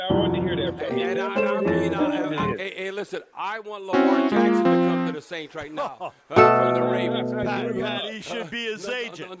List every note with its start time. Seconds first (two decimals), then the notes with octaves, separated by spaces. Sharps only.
0.10 G1 C2 F2 E3 F#3
0.89 A#3 G4
1.35 G#3 C5 C#5 E7
1.65 F2 E3 C#5 A6
1.98 D4 D#4 D5 D#5
2.38 D#1 C6
3.93 C4 C#4 E4 F#4
4.32 G#3 A#3 F4
4.65 F3 C4
6.36 B2 A3 A4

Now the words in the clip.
I wanted to hear that from And, you. and That's I, what am it is, being, and that's I, what I, it is. hey, hey, listen, I want Lamar Jackson to come to the Saints right now uh, from the Ravens. Pat, Pat, he should be his no, no, agent.